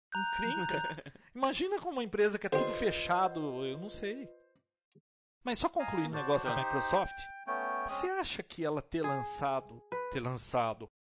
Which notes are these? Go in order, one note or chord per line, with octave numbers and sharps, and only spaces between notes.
A#5 F#6 G6
D3 F4 G4 B4 C5 D#5
D#5 F5 G#5 A#5
F#4 C5 D5 A5
D#4 G4 C5
G5
A3 B3 C#4 G5
G#3 C4 C#4 D#6
G#4
B4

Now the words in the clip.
Encrenca. Imagina como uma empresa que é tudo fechado, eu não sei. Mas só concluindo o negócio Tá. da Microsoft, você acha que ela ter lançado, ter lançado,